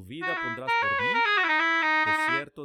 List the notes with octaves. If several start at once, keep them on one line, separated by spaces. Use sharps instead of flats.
F#4
E4
A#4
C#5
B4
A#4
G#4
F#4
E4
D#4
E4
D#4
D#4
D#4
E4